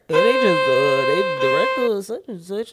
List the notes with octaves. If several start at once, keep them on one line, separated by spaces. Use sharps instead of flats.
C5
C5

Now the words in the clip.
They just uh they the director of such and such.